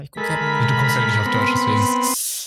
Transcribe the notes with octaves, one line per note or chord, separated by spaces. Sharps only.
G#3 A4 A#4 B5 B6
B3 C4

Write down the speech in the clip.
Ich gucke ja immer noch. Nee, du guckst ja nicht auf Deutsch, deswegen.